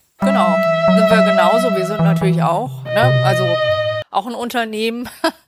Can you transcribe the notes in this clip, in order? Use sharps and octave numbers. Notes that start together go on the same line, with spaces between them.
G3 E5
F#3
E3
F#3
F#3
G3
F#3
E3
E3
E3
D#3
C3
B2 D#5
C3
B2
C3
B2
C3
B2
C3
B2
G2
A2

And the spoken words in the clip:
genau, sind wir genauso. Wir sind natürlich auch, ne, also auch ein Unternehmen.